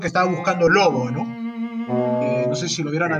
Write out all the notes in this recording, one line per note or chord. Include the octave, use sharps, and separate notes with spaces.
F3
A#3
B2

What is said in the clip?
que estaba buscando Lobo, ¿no? Eh, no sé si lo vieron a.